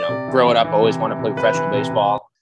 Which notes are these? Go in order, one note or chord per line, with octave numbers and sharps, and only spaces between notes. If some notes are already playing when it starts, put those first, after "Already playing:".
Already playing: D5
C3
E3
E3
E3
C3
E3
C3
E3 B4
E3
C3
C3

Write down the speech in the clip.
know, growing up, I always wanted to play professional baseball.